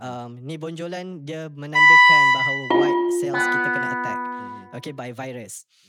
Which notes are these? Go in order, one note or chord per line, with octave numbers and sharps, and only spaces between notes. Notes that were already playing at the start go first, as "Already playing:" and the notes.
B5
F4
B3